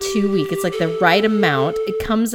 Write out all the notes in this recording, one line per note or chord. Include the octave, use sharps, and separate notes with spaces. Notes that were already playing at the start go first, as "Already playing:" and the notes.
Already playing: G4
A4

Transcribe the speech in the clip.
too weak. It's like the right amount. It comes